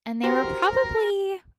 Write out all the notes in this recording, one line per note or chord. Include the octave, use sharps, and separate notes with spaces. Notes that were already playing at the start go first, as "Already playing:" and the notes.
F#4 G4 A#4 C5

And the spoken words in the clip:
And they were probably,